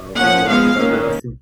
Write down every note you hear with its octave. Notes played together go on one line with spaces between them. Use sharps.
F3 A#3 C#4 F#5
F3 G#3 B3 F5
D#3 A#3 C#4